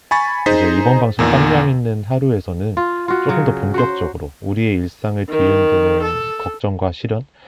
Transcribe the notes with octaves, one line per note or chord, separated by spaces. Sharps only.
G#5 B5 C#6 A6
D#4 G#4 C5 A#5 B6
E2 A#2 D#3
F4
F4 F#4
C#3 F#3
F#4 C5
D#3
A4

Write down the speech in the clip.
이제 이번 방송 깜냥 있는 하루에서는 조금 더 본격적으로 우리의 일상을 뒤흔드는 걱정과 실현,